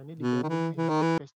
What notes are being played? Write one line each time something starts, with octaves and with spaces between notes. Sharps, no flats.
B2
D#3
E3
E3
D#3
E3